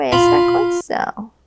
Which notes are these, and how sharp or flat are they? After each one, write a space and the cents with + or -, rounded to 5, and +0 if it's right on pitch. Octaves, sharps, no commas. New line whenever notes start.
F4 +0 B5 +0